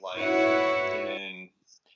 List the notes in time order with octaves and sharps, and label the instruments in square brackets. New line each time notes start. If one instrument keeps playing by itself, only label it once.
[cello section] E4 F#4 B4 C#5